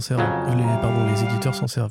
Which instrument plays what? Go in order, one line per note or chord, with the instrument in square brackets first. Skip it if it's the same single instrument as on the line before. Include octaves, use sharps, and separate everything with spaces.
[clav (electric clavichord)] F2 C#3 F#3 [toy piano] F4 F5 G#5
[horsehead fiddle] G3 F5 [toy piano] E5 A#5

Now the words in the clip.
servent. Les, pardon, les éditeurs s'en servent.